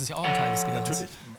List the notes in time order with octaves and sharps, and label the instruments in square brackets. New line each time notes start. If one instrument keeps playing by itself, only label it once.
[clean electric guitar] F3 A4 C#5 F#5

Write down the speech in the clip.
ist ja auch ein Teil des Gehirns. Natürlich,